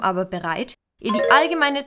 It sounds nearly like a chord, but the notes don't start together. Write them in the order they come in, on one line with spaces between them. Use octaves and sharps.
C6 D#5 C#5 A#4 E5